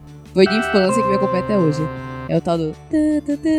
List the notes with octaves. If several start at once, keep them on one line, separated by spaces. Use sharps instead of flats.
G4 E5 F#5
C3 C5